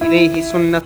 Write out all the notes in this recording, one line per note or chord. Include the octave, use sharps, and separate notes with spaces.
E4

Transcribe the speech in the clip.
إليه سنة